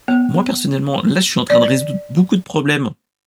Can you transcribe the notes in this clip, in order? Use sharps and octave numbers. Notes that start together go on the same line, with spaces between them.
B3
D5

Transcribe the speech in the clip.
Moi, personnellement, là, je suis en train de résoudre beaucoup de problèmes